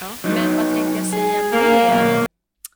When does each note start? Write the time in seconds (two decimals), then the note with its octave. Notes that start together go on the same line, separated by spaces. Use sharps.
0.24 F#3 D#4
1.13 G#4
1.53 A#3
1.88 F#2 B2